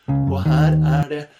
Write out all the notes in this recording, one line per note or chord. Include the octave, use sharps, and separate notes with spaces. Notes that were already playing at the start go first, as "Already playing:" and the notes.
C#2 C#3
F#2
D#2 D#3